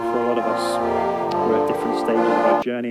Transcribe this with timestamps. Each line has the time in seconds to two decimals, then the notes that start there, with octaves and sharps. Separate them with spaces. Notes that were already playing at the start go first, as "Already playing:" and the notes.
Already playing: A#2 A#3 F4
0.34 A#2 F3 C4 F4
0.79 F2 C3 A#3 G4
1.23 G2 D3 F3
1.68 D3 F3 A#3 G4
2.11 A#2 F3 D4 F4